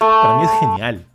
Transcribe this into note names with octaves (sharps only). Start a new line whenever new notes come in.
A3